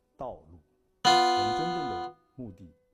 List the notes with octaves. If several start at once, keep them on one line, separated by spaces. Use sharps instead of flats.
B3 F4